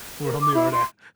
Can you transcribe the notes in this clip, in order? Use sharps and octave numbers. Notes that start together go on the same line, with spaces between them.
A#4
D6
E4
C6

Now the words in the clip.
hvordan du gjør det.